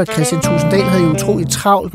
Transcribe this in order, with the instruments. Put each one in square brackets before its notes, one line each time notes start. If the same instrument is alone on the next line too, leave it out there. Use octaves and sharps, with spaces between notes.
[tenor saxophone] A3
B3
C4
[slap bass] D2 C3 F#3 A3 [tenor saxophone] D4
[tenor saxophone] C4
G3